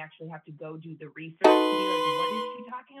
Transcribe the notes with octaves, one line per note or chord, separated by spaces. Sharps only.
D#4 F#4 A4 B4 C6